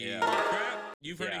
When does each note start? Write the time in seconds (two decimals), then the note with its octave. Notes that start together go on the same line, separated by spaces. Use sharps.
0.22 A#4
0.27 A3
0.33 G3
0.38 G#3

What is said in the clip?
Yeah. Holy crap! You've heard Yeah.